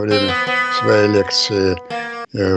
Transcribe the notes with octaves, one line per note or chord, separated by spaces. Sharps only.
C4
B3
B3
A#3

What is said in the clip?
время своей лекции э,